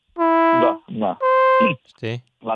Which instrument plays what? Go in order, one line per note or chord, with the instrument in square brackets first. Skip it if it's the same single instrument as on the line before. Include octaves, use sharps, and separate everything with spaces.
[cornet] E4
C5